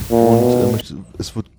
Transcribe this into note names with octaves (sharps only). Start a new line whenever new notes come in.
A#2
B2